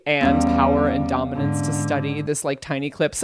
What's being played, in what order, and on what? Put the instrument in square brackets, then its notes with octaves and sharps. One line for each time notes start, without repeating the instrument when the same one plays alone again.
[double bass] E2 G3 [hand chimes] B3 C#4 F5
[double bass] G#2 D3